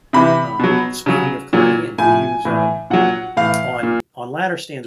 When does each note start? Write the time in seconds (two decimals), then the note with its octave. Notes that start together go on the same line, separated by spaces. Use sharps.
0.13 C3 E3 B5
0.59 B2 F#3
1.06 C#3 F#3
1.53 A#2 F#3
1.98 A2 F3 G#5
2.45 A2 E3
2.90 A#2 F#3 F#5
3.37 A2 E3 F5
3.83 A#2